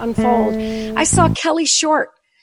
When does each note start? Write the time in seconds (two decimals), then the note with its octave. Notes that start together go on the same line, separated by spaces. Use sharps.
0.18 A3
1.13 A1